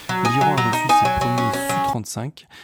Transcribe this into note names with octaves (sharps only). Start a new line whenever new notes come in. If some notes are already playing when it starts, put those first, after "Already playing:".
F#3
D#4 G#5
F#3
F#3 A#5
D#4
D#4 G#5
F#3
F#3
C#4
C#4
F#3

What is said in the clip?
L'Iran a reçu ses premiers Su-35.